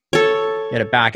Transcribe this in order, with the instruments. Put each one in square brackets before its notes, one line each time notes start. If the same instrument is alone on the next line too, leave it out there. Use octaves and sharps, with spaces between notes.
[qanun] A4 C#5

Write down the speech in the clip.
get it back.